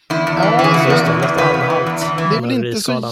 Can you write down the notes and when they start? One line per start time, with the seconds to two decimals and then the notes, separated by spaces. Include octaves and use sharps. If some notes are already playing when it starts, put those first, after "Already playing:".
0.10 E2 E4
0.27 E2
0.43 E3
0.59 E3
0.64 G#4
0.74 C#3 F#4
0.90 E2
1.06 E3
1.23 E2
1.38 C#3 B4
1.54 E2
1.70 E3
1.86 E2
2.01 E3
2.18 E3